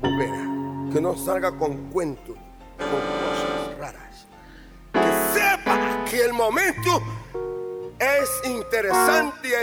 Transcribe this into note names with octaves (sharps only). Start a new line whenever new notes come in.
F#2 C#3 A#5 A6 F#7
E2 D3 F3 G3 C#4 D5
F#3 A3 C4 E4 F#4 G#4
G#3 A3 B3
A2 C6
F#4 A#4
C5 D#6
A#3 F#4 C6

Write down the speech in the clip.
bobera que no salga con cuentos, con cosas raras. Que sepa que el momento es interesante